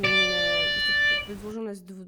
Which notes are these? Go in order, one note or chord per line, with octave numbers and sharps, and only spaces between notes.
D5